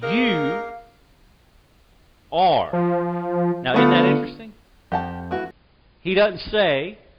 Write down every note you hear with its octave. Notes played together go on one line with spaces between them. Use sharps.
A#3 D#4 G#4 A#4 F5
F3
D3 A3 B3 F4
F2 G4 F#5 A5
E3 A3 F#4